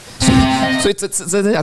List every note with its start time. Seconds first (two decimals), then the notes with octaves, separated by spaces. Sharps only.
0.22 C3
0.63 D#5